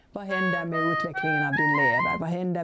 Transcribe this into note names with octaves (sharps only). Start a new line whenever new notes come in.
C#5
D#5
G5
G#5
A#5
C6
A#5
A#5
C6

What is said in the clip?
Vad händer med utvecklingen av din lever? Vad händer